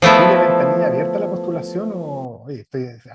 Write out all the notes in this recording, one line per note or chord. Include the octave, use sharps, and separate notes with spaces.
F3 A3 B3 E4